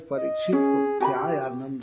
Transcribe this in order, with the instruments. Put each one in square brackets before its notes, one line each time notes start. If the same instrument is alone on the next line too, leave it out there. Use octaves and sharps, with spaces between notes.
[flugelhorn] D#5
[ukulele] C#4 [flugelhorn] G#4
[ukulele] F#4 G#5 B5 [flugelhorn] G4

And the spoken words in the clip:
परीक्षित को क्या आनंद